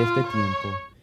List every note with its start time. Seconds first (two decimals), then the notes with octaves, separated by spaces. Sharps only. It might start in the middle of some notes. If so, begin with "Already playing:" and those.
Already playing: F4
0.27 C#5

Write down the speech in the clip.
este tiempo,